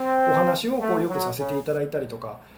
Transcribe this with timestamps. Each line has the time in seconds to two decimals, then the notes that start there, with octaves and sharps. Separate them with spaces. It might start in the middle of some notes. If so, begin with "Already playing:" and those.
Already playing: C4
0.80 A3
1.09 F#3
1.38 C#3